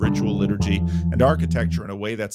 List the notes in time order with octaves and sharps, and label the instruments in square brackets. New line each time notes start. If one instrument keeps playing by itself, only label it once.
[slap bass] D#1 C#2 G3 D4
E2 F3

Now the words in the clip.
ritual liturgy and architecture in a way that